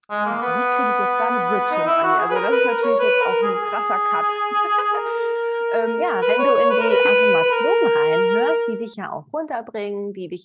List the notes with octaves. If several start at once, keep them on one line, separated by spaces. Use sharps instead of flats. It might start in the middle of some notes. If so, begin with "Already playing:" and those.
G#3
A#3
B3
D#4
E4
F#4
G#4
B4
A#4
B4
A#4
C#5
B4
A#4
G#4
G#4
A#4
B4
C#5
C#5
B4
A#4
B4
B4
A#4